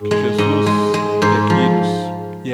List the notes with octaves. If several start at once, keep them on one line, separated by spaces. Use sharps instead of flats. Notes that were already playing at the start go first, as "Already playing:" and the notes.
Already playing: G#2
G#3
G#2 D#5
G#3
G#3
G#2 C5
F3